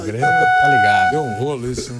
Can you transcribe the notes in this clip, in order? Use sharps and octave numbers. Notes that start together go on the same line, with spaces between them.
F#5